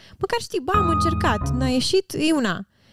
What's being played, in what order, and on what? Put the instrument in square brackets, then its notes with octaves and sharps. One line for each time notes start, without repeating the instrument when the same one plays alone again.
[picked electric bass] E2 G#2 [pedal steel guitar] D#6
[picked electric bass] D2 C#3